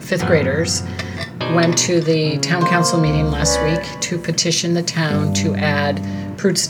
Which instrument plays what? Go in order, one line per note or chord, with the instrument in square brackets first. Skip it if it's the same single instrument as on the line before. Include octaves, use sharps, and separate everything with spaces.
[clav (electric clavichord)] F#2 A2 E3 F3 B3
B2 D#4 G#4 C5 D5 G#5
[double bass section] C#3
[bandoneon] A#3 [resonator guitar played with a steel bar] C5
[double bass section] C#2 C4
[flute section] C#4 B4 D5
[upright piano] G2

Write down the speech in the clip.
fifth graders went to the town council meeting last week to petition the town to add Prout's